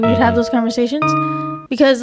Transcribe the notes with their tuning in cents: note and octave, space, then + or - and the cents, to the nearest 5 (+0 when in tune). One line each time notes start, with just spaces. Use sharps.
A#4 +0 E5 +0
D3 -20 D#4 +10 D#6 -20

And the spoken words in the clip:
we'd have Mhm. those conversations. Because,